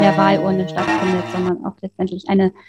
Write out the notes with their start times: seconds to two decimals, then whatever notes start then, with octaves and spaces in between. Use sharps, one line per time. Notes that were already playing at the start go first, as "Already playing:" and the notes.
Already playing: D#3
0.78 A2
0.87 G#2
0.98 A2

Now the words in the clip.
der Wahlurne stattfindet, sondern auch letztendlich eine